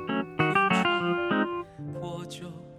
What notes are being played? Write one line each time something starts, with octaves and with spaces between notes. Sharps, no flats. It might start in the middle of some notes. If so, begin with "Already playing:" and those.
Already playing: F#4
F#3 A3 C#4
D#3 F#4
G4
F#3 A3 C#4 F#4
F4
F3
G#3 C4 D#4